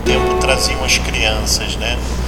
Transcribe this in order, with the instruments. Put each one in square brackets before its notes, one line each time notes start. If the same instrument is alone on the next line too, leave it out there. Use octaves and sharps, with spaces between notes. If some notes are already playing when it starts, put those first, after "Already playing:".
[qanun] A3 F#4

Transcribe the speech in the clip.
tempo traziam as crianças, né?